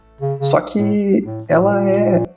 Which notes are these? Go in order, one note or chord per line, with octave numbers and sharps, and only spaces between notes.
C#3
C#3
A2
A2
A#2
A2
A#2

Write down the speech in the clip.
Só que ela é